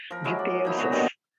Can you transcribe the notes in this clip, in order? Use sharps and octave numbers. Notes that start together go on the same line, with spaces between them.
F3 A#4
F#3 G#3 E4
D5
F3 D#4 E4
A#2 F#3 B3
G2 B2 D3 D#3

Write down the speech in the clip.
de terças.